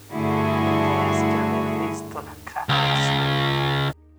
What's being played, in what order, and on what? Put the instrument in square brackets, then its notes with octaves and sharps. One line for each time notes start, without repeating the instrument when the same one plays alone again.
[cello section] G2 D3 A3 E4 F#4 G#4
[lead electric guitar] C#2